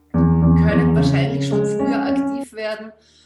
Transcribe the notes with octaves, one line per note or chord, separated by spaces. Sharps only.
E2
E2
E2
C#3
C#3
G#3
C#4
C#4